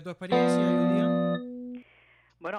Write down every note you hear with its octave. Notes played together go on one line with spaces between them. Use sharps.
F3 B3 D5 D#6